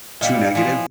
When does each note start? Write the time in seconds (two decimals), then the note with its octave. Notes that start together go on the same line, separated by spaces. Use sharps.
0.21 A#2 G3 D#5 F5 B5
0.55 E3 F3